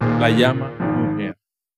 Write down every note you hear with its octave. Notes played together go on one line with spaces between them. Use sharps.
D#2 A#2 D#3 A#3 G#4 C5
G#1 G#2 F3